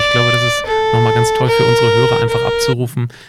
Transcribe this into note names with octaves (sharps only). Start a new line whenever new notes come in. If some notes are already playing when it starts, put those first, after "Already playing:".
Already playing: D5
A4
A#4
A#4